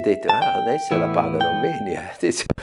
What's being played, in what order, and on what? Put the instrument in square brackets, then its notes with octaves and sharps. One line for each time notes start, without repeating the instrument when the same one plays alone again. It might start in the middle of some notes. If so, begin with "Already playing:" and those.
Already playing: [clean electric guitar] E5
A5
G5
A2 E3 B3 E4
G5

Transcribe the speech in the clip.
detto, ah, adesso la pagano bene, adesso